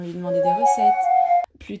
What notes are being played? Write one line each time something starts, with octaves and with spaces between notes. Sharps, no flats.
C#5
G#5
F#5
F#5
F5
F5